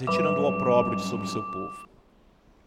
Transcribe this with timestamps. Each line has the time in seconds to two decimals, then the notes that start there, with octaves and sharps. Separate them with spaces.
0.07 G#2 F#3 G3 B4 E5 D6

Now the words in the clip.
retirando o opróbrio de sobre o seu povo.